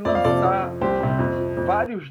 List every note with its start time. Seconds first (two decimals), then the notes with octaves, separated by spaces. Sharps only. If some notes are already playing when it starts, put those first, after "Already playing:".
0.05 F2 D5
0.15 F5
0.24 C3 F3 A4 D5
0.44 F2
0.63 F3
0.81 C2 G4 C5
1.01 C3 G3
1.19 F2
1.38 F3
1.57 F2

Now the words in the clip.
lançar vários